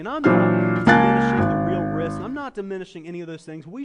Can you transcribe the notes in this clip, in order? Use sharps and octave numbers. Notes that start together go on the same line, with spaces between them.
A#2 E3 F#3 D4 C5 F6
C#2 A#3 G#5 A5 F#6 A6
G#1